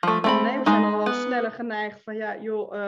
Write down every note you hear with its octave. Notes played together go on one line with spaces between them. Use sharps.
F3 A3
A3 C4 B5
G#3 D#4
B3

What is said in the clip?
Ondernemers zijn al wel sneller geneigd van ja, joh,